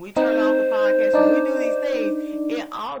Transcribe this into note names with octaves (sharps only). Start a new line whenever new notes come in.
C4 D#4 C5
D4 D#4 D5